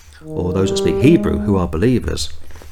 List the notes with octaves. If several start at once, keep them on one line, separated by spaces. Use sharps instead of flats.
D#3
G3
G#3